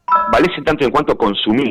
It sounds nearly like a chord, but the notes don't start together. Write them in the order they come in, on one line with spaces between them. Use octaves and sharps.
B5 E6 D5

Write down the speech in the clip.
valece tanto en cuanto consumir.